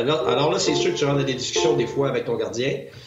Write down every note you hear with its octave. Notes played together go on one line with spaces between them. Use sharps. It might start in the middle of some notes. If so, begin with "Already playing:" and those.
G4 A#4
F4 A4
F4 A4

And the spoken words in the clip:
Alors, là, c'est sûr que tu rentres dans des discussions des fois avec ton gardien.